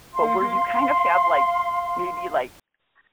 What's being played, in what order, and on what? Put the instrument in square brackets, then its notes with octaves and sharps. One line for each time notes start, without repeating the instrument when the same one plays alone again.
[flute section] F5 C6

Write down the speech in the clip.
but where you Mhm. kind of have like maybe like